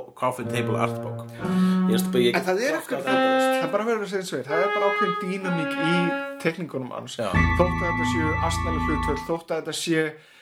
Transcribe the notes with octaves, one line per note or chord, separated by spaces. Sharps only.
A#2
F#3
C4
G#4
C#4
A1 E2 A5 C#6 D6 B6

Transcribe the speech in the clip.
coffee table artbók ég En það er þetta það, það að það er bara ákveðin dýnamík í tekningunum hans. Já. Þótt að þetta séu asnaleg hlutvöld, þótt að þetta sé